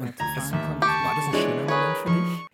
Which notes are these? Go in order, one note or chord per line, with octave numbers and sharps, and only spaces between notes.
D2 A#5 G#6
D#2 E5
G4 A5 C#6
E3 G#3 B3 D4 C#5
G#4 A#4 B4 C#5
F3 D#4 B4 C#6